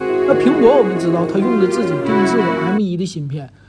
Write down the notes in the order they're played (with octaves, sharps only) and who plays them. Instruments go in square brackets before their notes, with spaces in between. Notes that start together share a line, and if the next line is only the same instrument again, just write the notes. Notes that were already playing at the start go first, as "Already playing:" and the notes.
Already playing: [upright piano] D#3 G#3 C4 [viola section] F#4 G#4
[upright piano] E4
D#3
G#3
C4
E4
D#3
[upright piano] F#3 [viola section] F4 G4
[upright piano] A#3
C#4
[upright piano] C#3 [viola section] E4 F#4
[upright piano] F#3
[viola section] E4 F#4
[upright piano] A#3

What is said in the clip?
那苹果我们知道，它用的自己定制的 M1 的芯片。